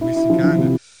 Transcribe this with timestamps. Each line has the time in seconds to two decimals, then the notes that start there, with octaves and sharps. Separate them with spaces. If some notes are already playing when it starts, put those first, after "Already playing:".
0.01 E4
0.16 E4
0.30 F3
0.44 F3
0.58 C3